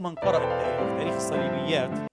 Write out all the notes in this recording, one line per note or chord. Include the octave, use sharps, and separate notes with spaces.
E5
E2 B2 B3 B4 D5
A4 C5
G5
D5 F5
E5 G5
A2 G3 C4 D5 F5
D5
C5 E5
G2 F3 C4 C5 E5
D3 A3